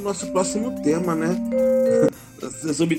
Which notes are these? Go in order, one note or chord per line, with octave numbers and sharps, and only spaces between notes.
C4 D5
G3
A#3
A#3
A#3 C5
A#3 A#4